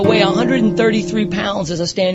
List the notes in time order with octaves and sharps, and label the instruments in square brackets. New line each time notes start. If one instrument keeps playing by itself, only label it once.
[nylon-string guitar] D#3 F3 G3 D#4 E4 C#5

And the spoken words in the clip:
weigh 133 pounds as I stand